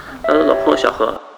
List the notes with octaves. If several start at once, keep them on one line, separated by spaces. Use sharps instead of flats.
E5
C#5
E5
G4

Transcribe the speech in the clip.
但是老碰到小何，